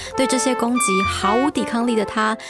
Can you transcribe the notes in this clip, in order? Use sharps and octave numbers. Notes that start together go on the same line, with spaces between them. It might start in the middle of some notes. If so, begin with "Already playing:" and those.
A4
D6
F#4
D4
A4